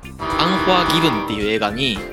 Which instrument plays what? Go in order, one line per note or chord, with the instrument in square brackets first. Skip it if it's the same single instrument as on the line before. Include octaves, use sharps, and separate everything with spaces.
[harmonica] D#3 E3 G3